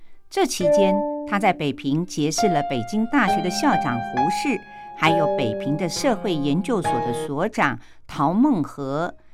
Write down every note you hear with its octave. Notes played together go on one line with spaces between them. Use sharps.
D4
F5
G#3 G5
G5
G#5
G3 G#5
F3
D#3 G#5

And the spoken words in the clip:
这期间，他在北平结识了北京大学的校长胡适。还有北平的社会研究所的所长陶孟和，